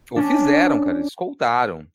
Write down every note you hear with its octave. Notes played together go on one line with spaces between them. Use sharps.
C#4 D4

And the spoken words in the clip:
Ou fizeram, cara, eles escoltaram.